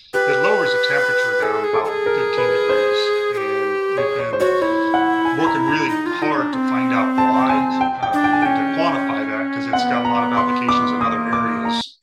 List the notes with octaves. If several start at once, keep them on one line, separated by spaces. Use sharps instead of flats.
G4 B4
G#4 A4
G#4
A4
A4
G#4
A#4
B4
C5
G#4
G4
G#4 C#5
C#5
C5
F#4 C#5
E4 C#5
F#5
G#5
A#5
A#5
D#4
F4
D#4
D4
C4
A5
G#5
G5
G5
D4
G5
G#5
C#4 G5
C4 F#5
B3
A#5
C6
D6
A#3 D#6
D6
A#5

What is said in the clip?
It lowers the temperature down about 15 degrees, and we've been working really hard to find out why um, and to quantify that because it's got a lot of applications in other areas.